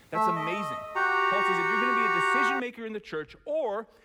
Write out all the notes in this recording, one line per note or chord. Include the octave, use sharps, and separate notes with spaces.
A3 E5
D#5
F#4 G4 F#5 A#5